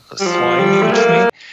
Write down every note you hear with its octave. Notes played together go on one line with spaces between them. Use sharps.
G3
F3
G3
A3
A#3